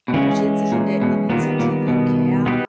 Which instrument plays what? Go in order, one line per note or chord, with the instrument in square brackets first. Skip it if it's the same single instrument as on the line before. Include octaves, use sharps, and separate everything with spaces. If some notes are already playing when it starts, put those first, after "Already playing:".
[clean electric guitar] B2
[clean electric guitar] C#3 [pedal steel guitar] E3 G#3 C#4
[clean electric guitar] A#2
B2
[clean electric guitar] A#2 [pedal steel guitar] D#3 G3 B3
[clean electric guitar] A#2
B2
[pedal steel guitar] B3 D#4 G4 B4